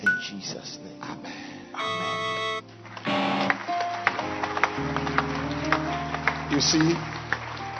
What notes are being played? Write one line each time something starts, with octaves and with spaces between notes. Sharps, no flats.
F#6
A4 E5 C#6 D#6
F#3 G3 C#4 E4 G5
D#2 C#3